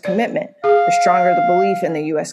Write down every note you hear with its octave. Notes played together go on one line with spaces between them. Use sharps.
D5
G#4 F5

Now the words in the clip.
commitment. The stronger the belief in the U.S.